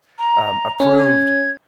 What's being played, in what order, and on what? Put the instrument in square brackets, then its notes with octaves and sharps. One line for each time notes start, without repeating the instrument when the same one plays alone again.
[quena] A#5
[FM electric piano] C#4 [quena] C#5
[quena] G#6